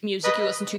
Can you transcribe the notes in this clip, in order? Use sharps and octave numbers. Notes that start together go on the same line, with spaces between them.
B4 D#5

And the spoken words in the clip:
music you listen to